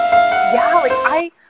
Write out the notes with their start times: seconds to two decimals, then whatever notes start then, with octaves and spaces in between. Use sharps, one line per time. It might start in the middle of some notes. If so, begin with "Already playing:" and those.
Already playing: E5 F5
0.12 F5
0.31 F#5
0.90 C5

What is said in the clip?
yeah, like I.